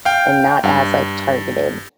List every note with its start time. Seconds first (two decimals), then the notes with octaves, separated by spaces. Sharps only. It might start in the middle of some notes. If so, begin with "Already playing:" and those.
0.05 F5 G5
0.64 G2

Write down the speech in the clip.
and not as like targeted